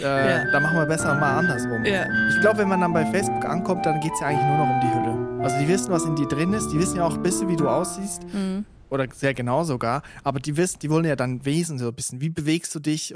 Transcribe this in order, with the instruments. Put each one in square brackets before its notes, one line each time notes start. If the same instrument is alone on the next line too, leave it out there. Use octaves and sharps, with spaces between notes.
[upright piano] B2 [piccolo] A6
[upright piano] G3 [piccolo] G6
[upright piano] D4
[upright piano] C2 [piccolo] F6
[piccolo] G6
[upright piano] B2
[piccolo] G6
[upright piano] B3 [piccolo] A6
[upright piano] C2 [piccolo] A6
[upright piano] A2 [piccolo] G6
[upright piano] F3
[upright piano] A3 [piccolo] A5
[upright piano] A2 [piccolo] F5
[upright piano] B2 [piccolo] G5
[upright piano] A3 [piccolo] F5
[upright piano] D4 [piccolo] G5
[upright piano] A4 [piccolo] A5
[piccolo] B5
A5
[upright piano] B2 [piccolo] G5
[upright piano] B3
E4
B2
[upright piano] B2 [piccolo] F5
[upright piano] B3
[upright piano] E4 [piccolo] D6
[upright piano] A4
D2
D3
A3
E4
[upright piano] F3 [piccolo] D6